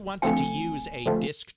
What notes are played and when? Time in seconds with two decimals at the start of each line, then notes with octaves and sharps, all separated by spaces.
0.22 D3 F3 A3 C4 F4 G#5
1.06 D3 F3 A3 C4 F4